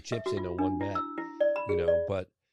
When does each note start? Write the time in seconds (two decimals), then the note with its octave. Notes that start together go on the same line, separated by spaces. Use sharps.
0.12 E5
0.26 F#4
0.37 F4
0.59 D4
0.81 E4
0.95 E6
1.18 E4
1.40 D5
1.56 B5
1.69 G#4
1.88 D5